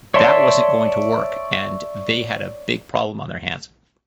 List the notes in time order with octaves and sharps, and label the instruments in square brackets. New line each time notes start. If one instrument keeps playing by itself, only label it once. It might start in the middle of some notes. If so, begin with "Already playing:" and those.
[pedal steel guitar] C#5 D5 E5 A5 C6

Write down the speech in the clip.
that wasn't going to work and they had a big problem on their hands.